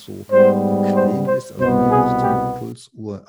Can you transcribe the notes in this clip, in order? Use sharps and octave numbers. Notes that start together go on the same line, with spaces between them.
G#2 G3 B3 C5
C5
C5
C2 B2 B3 C5
G#4
G4